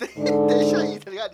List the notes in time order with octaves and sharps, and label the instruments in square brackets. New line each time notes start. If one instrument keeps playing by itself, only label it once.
[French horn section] G#2 D3